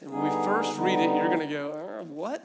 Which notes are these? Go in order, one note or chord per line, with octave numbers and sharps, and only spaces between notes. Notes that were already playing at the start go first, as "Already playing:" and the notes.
D3 G3 B3 D#4 G#4
D3 G3 B3 D#4